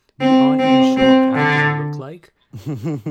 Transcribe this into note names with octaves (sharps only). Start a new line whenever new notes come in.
C4
C4
C4
D3